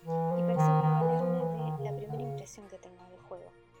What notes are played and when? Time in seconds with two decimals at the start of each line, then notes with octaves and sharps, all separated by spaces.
0.05 E3
0.31 F3
0.57 D#3
0.82 D#3
1.01 E3
1.21 F3
1.40 E3
1.58 D#3
1.78 C#3
2.09 D3
2.17 C#3